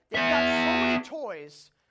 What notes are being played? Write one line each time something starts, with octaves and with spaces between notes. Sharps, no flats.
B3 E5